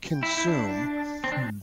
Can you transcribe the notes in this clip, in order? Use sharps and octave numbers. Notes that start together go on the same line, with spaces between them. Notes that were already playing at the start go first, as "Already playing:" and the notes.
G5
E4
E4
D4 A5
C4
D4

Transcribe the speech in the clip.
consume hmm.